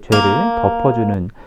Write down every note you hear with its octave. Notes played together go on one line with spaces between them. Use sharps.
A#3